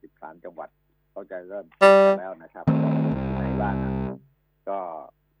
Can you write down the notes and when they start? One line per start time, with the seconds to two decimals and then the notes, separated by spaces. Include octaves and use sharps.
1.82 G3
2.67 D#3 A3 C4
3.11 C2